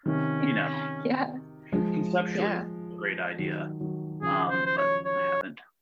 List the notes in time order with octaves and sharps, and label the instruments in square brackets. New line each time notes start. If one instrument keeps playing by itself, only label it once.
[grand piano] C3 D#3 [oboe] C#4
[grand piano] F3 G#3
D#3 F#3
D#3 F#3
[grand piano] C#3 F3 [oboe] G#4
[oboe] C5
C5
C#5
C#5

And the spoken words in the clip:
You know, yeah, conceptually, yeah. a great idea, um, but I haven't